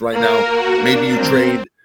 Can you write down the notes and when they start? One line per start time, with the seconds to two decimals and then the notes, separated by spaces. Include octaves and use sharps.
0.13 A#3 A#4
0.45 F#4
0.77 A#3 D4
1.09 A#3 C4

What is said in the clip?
right now. Maybe you trade